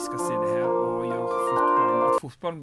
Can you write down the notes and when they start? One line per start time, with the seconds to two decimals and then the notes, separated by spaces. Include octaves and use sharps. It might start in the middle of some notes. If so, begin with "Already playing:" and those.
Already playing: D4 F4
0.19 F3
0.64 A#3
1.10 F4
1.31 D6
1.39 C6
1.47 A#5
1.56 D4 G5
1.76 C5
1.88 D5
2.01 A#3 F5